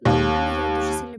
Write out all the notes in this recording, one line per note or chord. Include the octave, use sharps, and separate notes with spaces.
D#2